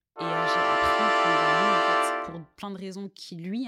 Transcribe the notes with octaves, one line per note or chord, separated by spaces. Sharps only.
C4 E4 F4 G4 A4 D5